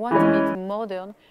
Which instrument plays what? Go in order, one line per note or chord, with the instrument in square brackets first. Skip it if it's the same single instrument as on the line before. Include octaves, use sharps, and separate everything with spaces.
[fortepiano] E3 G#3 C#4